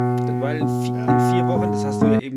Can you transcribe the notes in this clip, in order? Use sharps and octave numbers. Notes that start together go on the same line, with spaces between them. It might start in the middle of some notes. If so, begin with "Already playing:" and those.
Already playing: B2
B2
B2
G#2
A2